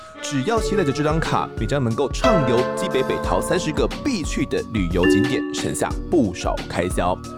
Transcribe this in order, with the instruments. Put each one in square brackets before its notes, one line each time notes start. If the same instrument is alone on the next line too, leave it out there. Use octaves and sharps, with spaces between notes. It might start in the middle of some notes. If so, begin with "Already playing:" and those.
[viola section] D4
A4
[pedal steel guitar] A3 [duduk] C5 [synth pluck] E5
[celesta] D4 F#4 A6 F7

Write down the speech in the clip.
只要携带着这张卡，你将能够畅游基北北桃三十个必去的旅游景点，省下不少开销。